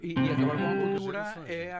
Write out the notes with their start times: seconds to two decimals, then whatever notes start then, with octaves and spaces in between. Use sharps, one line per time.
0.17 C3
0.27 D3
0.38 C3
0.49 D3
0.58 G3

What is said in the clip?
E, e acabar com a cultura gerações, é não?